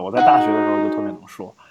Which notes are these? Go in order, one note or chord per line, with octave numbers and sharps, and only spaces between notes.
D#4 F#4 G#4 F#5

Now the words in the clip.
我在大学的时候就特别能说，